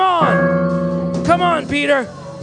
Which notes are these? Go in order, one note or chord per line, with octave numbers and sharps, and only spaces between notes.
E2 F3 C#5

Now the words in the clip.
on. Come on, Peter.